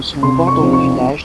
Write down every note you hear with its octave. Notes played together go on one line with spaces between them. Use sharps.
C3 C6
C#6
F3 C4 D#4
C#6